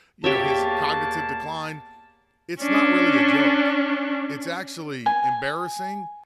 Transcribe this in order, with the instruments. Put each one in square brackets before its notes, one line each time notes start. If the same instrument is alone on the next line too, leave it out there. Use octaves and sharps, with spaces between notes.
[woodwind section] E2 A#3 A5 [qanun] G4 C#5 E5
[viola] C#4 D4
[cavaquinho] G#5